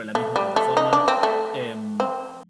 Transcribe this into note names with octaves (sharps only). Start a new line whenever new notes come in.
A3
G3
A3
D#4
D4
C4
A3
C4